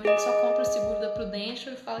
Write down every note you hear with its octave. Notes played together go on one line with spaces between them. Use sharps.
G#4 D#5